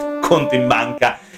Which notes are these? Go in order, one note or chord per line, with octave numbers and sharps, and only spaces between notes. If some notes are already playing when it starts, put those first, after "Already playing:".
Already playing: D4
D4